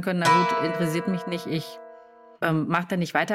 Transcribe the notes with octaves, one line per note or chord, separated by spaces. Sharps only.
A#3 E4 B4